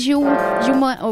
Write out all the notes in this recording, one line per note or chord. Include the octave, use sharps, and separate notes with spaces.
A2 F3 G3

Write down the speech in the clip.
de, um, de, uma,